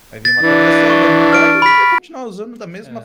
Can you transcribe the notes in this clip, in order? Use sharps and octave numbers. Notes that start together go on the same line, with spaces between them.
A6
E3 D4
C#6
F6 D7
B5 B6